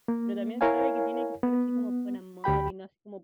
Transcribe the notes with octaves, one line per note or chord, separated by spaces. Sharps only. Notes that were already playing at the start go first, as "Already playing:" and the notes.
A#3
E4 A#4 C#5 F5 G#5
B3
D2 G4 G5 B5